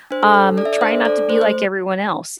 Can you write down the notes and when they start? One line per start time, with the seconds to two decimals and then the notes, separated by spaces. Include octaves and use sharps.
0.11 D4 C5
0.23 A4
0.34 A4
0.57 A4 D5
0.65 E5
0.73 D5
0.81 D4 C5
1.05 A4 D5
1.29 A3 C5
1.41 C5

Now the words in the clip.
um, try not to be like everyone else.